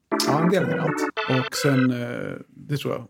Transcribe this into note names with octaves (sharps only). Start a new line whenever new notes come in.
A3 D4 E4 F4 G4
D#3 E3 F#3 C4 B4
D4 D#4 F#4 A4
A4 E5 A5 C6 D6 F#6
B4 C5 E6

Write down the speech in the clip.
Ja, en del grönt. Och sen, eh, det tror jag.